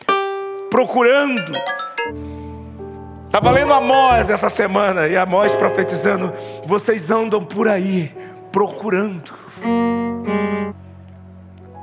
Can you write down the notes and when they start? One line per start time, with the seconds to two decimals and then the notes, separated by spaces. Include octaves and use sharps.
0.09 G4
1.37 F6 A6 D7 F7
1.53 C5 C#5 F5 A#5
1.67 F#5 D6 G#6
1.79 E6
1.98 A#4 A#5 G#6 C7
3.42 C#2 G2 C#3 E3 F4 C#5
3.65 A#4 C#5 D5 A#5
3.93 C5 G#6
4.11 D2 F#4
5.43 G4 G#4 C5 E5 G#5
9.62 A#3
10.26 G3 G#3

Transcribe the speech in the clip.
Procurando. Estava lendo Amós essa semana, e Amós profetizando: vocês andam por aí procurando.